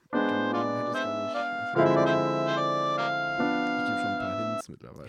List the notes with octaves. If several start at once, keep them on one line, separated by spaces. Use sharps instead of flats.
G#3 B3 D4 C5
F4 D5
C5 E5
D5 F5
D3 F3 G#3 C4 E4 F5
E5
D5
C5 E5
C5
D5
D5 F5
F3 B3 D4
E5